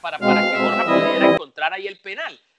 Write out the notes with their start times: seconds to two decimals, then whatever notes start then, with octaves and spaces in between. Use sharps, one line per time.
0.21 B2 G#3 C4 F5
0.54 B2 G#3 C4 E5
0.86 E3 G3 C4 E4 D#5
1.18 E3 G3 C4 E4